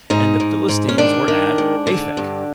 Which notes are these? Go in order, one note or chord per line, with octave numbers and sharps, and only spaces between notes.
G#2 D#4
G#2
G#2
C#4
D#3 D4
D#3
G#2
D3
G2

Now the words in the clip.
and the Philistines were at Aphek.